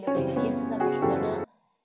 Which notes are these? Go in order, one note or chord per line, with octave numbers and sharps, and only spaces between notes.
C#4
F#2 C#3 E3 G3 C4
B3 C#4
F#4 G#4
F#2 C#3 E3 G3 G4 A4